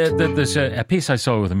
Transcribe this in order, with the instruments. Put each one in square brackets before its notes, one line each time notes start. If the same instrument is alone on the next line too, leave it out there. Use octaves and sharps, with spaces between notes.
[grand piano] F#2 A4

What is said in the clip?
uh, th- there's a, a piece I saw with him.